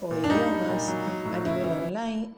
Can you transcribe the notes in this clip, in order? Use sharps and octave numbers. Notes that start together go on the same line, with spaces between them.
A#2
D4
G3 D#4
G3
A#2
F#3
F#3
A2
C#3 E4
E3 E4